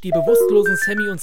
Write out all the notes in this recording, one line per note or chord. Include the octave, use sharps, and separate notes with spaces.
E5
A#4
F#4
G#4
G6
A6
F#6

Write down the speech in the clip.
die bewusstlosen Sammy und